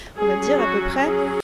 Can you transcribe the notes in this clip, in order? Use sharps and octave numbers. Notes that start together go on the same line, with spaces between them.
F#3 C#4 G#4
F#4
G#4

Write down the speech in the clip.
on va dire à peu près.